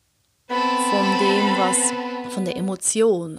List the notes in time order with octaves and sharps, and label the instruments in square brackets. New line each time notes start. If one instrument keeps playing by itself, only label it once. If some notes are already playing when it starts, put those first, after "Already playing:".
[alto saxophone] B3 [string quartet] C4 A4 [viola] B5